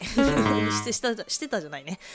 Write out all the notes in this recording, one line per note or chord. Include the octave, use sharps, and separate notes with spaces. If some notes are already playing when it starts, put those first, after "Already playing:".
C#4
D3
A2
G#2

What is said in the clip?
してしたしてたじゃないね。